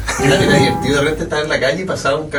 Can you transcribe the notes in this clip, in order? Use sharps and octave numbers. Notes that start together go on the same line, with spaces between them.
E2 G4
E3 G3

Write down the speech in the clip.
creo que era divertido de repente estar en la calle y pasar un,